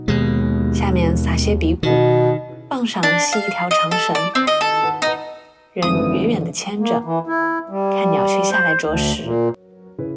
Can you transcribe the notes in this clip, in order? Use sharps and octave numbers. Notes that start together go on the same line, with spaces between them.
D#2 B2 G#3
B2 D#3
D4
F5
D#5
A4
D5
C4
D#5
A4
D#4
G#1 F#2 D3 E3 F3 D#6
A#3
E3
E4
G3
C5
D2
A#2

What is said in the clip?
下面撒些鼻骨，棒上系一条长绳，人远远地牵着，看鸟雀下来啄食。